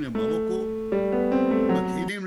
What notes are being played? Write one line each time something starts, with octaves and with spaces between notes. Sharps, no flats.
A3
G3
B3
C4
A3
F#3